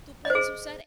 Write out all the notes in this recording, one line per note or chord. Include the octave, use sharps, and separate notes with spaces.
D#5
C5
G#4